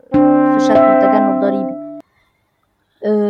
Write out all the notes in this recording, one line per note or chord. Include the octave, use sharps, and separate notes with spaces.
C4 D4
E5